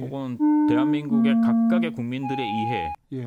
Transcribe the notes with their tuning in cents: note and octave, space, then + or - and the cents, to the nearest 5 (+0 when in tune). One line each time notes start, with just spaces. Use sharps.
D4 +40
A#3 -30
G#5 -15